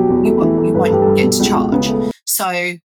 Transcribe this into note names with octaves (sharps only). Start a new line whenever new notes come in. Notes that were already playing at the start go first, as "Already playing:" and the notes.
Already playing: B2 F#3 G4
E2
A3
E3
A3
G2 B4
A4
G2 G4
G2 A4
B2
C#2
C#2
C#3 B3
A3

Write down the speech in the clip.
you, you won't get to charge. So